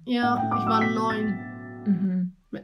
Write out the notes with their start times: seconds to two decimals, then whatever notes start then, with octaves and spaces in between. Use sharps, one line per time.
0.23 A2 F#5
0.37 G5
0.43 A2
0.51 D6
0.62 F#3 E6
0.80 B2 B6
1.00 B2
1.10 A6